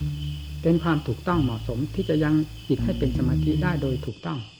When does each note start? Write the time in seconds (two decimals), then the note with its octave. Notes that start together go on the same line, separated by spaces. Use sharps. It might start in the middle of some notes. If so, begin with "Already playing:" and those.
Already playing: D2 D3
1.32 A1 A2
2.79 A#1 A#2
3.15 D#2 D#3
3.52 D2 D3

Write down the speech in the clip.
เป็นความถูกต้องเหมาะสมที่จะยังจิตให้เป็นสมาธิได้โดยถูกต้อง